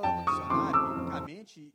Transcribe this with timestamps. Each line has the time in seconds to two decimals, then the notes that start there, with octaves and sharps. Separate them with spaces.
0.03 F2 G5 A5
0.27 C#6 D#6
0.50 C#3 E3 A3 C4 C6 D6
0.73 D6 E6
0.96 F2